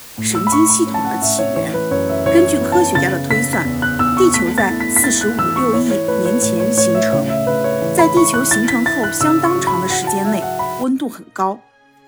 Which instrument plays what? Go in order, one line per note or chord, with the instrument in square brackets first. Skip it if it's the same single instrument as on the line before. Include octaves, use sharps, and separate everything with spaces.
[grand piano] A2
E6
B5
A2 C#6
B5
C#4
A5
F#5
A2 E5
C#5
E3 C#5
B4
F#2 C#5
E5
E3 C#5
B3
A5
C#3 A6
C#3 B6
B6
E2
F#6
E2 E6
C#6
A3 B6
A6
E4
B6
B6
E4 A6
F#6
E3 E6
C#6
E4 C#5
C#5
A3 B4
C#5
A2 C#5
C#5
A2 C#5
E5
C#3 C#5
E5
C#3 B4
C#5
E3
B5
E3 C#6
F#6
E4 A6
B6
E4 A6
F#6
C#3 E6
C#6
F#3
B5
F#3 F#5
A5
F#3 E5
F#5
B5